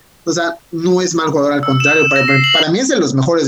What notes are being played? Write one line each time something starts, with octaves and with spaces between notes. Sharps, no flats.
E6
E7
A#6
C7
F#7